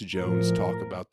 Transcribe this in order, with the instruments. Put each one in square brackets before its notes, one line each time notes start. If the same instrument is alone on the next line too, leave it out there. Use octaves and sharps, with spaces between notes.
[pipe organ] A2 F3 A#4